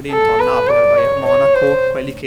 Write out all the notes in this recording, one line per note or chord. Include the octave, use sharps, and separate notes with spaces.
A4
B4
D5
C#5
C#5
C5